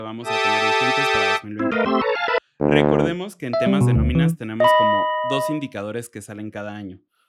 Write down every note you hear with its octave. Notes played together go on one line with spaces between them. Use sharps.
G4 A4 E5 G5 A5 D#6
C4 E4
A3 A#4 B4 D#5 F5
A3 C4 G4 C6 E6
A4 B4 C#5 A5 A#5
F5 G#5 A5 F6
A#4 B4 E5 A5 B5
D2
E5
G3
B2
D2
E3
D#5 B5